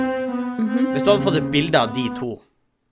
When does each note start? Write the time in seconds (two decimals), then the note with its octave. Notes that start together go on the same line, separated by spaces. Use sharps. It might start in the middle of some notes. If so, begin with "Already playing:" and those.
Already playing: C4
0.30 B3
0.67 C4
1.04 D#2 C#3
1.78 B3